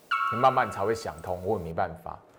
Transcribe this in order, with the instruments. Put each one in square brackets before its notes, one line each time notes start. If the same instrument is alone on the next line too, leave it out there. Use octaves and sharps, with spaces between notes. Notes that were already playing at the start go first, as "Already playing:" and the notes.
[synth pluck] C#6 E6 F6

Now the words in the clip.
你慢慢才会想通，我也没办法。